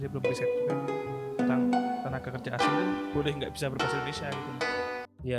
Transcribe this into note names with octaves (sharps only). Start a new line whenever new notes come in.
B4
C#3
G#4
B3
F#5
D4 F4 G4 B4
F#4 A4 A#4
D3
B2 B3